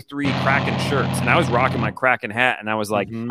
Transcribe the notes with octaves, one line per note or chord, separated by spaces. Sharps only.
F#2 C3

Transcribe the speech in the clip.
three Kraken shirts, and I was rocking my Kraken hat, and I was like, mm-hmm.